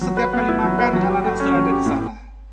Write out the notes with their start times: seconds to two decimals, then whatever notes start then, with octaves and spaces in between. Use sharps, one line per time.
0.01 F#3
0.17 B4
0.33 B3
0.49 E4
0.64 F#3
0.79 B4
0.93 F#3
1.10 G4
1.24 A3
1.40 C#4
1.55 F#3
1.71 G4
1.86 A2